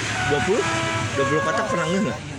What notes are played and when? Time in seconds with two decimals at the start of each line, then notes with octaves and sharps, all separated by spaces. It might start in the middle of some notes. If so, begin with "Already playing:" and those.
0.16 F#5
0.56 E4
1.15 C#5
1.67 C5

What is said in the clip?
20 20 kotak pernah nggak nggak?